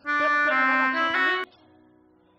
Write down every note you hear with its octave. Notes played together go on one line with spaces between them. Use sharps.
D4
C4
E4
F#4